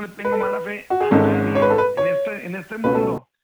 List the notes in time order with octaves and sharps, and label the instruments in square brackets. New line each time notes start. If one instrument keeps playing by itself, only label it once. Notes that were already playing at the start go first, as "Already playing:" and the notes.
[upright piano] B4
A4
B4
F#4
G#4
G#1 G#2 G#3 C#4 A4
C#5
B4
A4
B4
C#5
C#2 B2 A3 C#4 B4
A4